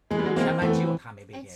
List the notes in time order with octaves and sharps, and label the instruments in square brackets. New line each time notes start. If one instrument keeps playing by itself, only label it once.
[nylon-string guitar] E3 [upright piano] G#3
[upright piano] G3
F#3 G#3
[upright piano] G#3 A#3 [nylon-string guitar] C4
[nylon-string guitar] E3 [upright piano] A3 B3